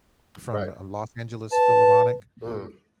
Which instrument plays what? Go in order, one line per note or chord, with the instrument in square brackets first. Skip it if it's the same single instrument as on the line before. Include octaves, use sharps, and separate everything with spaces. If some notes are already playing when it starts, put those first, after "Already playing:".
[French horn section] B4 [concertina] A5